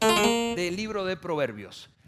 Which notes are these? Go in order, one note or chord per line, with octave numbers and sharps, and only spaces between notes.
A3
F4
G#3
A#3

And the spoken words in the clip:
del libro de Proverbios.